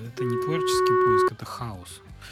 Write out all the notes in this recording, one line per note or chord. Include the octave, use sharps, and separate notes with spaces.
F#4